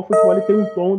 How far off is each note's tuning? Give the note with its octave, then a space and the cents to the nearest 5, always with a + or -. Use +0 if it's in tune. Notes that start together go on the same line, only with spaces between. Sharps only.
A4 +30 D#5 +35